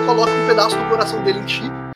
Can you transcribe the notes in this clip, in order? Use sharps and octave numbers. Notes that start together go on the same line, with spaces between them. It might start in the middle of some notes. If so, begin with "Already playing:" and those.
Already playing: E3 A4
E3 A4
C2 G4
C3
C2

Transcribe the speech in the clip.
coloca um pedaço do coração dele em ti.